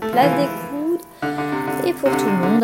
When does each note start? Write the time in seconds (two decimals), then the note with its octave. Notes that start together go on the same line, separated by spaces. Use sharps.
0.02 A3
0.13 F3
0.22 E3
0.33 E3
1.22 D3
1.38 D3
1.52 C3
1.67 D3
2.06 C3
2.12 D3
2.28 C3
2.43 D3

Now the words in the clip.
place des coudes. Et pour tout le monde,